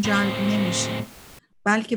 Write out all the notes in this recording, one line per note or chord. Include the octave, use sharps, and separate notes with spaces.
A2 C4